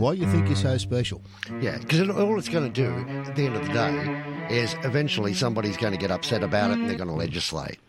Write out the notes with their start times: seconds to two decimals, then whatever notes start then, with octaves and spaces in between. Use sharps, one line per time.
0.19 G2
1.47 A#2
1.79 A#2
2.44 A#2
2.75 B2
3.07 C#3
3.39 D3
4.35 E3
4.99 F#3
5.62 E3
6.27 D3
6.59 A#3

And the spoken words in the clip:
Why you think you're so special? Yeah, because all it's going to do at the end of the day is eventually somebody's going to get upset about it and they're going to legislate.